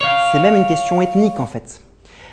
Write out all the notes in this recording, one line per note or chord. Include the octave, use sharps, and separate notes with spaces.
C#5 F5